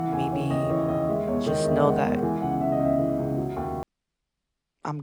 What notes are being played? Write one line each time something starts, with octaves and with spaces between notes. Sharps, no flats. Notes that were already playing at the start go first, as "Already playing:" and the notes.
Already playing: E3 F#5
D#2 G#5
C#3 C#5
D#2 D#5
E3 C#5
D#2 D#5
G#3 E5
E2 C#5
D#3 D#5
E2 E5
F#5
G#3
F#5
E2 F#5
E3 G#5
C#2 F#5
C#3 E5
D#5
C#2 E5
E3
C#2
F#3
D#2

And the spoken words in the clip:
maybe just know that I'm